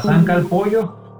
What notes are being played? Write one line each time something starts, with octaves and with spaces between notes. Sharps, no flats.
G#3
G3
E3
G3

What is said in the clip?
zanca al pollo